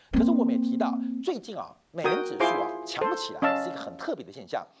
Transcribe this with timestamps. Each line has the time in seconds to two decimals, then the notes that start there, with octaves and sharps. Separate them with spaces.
0.13 A#3 C4
2.04 F#4 A#4 G5 D#6
2.40 E4 F4 G#4 C5 C6 D6
3.01 A4 C5
3.42 C#4 D#5 F5 A5 E6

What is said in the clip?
可是我们也提到，最近啊，美元指数啊强不起来，是一个很特别的现象。